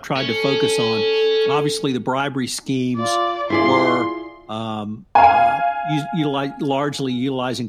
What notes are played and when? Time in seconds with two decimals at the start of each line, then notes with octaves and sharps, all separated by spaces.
0.16 C#4 A4
2.96 F4 D5
3.50 E4 F4 G#4 D5 C6
5.15 F5 G#5